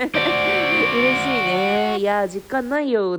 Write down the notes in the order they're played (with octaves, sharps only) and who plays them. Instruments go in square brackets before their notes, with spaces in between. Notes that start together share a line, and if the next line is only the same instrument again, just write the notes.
[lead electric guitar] F#4 C5 [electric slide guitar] D5